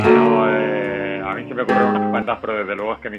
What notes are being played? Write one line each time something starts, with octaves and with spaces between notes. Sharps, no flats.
D3 F#3 A3 A#3
G#2 C4 G4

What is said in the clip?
Ah, eh, a mí se me ocurren unas cuantas, pero desde luego es que mi